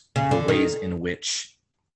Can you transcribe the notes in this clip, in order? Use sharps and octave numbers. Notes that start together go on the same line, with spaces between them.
C#3
D3
D#3